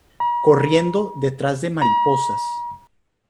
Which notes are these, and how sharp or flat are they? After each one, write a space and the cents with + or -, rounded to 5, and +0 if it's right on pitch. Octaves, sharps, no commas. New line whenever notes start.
A#5 +45
A#5 +40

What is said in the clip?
corriendo detrás de mariposas.